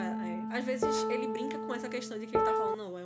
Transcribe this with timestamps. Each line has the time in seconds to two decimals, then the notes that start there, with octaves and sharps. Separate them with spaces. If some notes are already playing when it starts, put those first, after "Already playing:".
Already playing: A3
0.82 A4
2.35 A4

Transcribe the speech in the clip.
é, às vezes ele brinca com essa questão de que ele tá falando, não, é